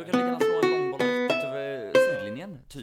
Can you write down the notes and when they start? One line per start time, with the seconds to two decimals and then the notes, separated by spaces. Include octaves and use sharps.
0.13 B3
0.41 A4
0.63 F#4
1.00 B3
1.30 E5
1.95 C5